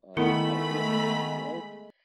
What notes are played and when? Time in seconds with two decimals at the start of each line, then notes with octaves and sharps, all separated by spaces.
0.17 D#3 G#3 A3 B3 E4 A#4 B5